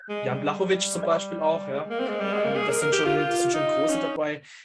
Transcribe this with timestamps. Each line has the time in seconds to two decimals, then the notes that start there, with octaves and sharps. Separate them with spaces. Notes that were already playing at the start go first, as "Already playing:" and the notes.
0.09 G#3
0.27 G3
1.71 G#3
1.90 A#3
2.00 C4
2.08 G#3
2.21 G3
2.33 G#3
2.44 A#3
2.56 G#4
2.69 A#4
2.81 A#4
2.92 G4
3.05 F4
3.17 F4
3.54 D#4
3.90 C#4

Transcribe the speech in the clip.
Jan Blachowitsch zum Beispiel auch, ja. Ähm, das, sind schon, das sind schon große dabei.